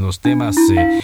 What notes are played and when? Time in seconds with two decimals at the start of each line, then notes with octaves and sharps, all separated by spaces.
0.25 D4
0.57 E4
0.77 F5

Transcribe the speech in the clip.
los temas eh,